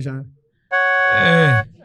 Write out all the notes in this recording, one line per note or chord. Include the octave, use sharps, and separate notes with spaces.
C#5 F#5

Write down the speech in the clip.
Já. É,